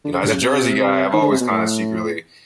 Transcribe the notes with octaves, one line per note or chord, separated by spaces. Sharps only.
D3
C#3
D3
C#3
C3
D#3
D3
C3
B2
A2